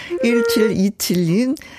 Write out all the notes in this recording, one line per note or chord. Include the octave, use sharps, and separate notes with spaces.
F4
C5
A#4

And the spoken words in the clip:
1727님,